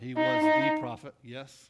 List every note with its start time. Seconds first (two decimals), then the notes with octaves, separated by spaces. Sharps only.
0.17 D#4
0.44 D#4